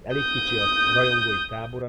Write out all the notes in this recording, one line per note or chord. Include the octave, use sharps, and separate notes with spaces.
D#6 G6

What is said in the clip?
Elég kicsi a rajongói tábora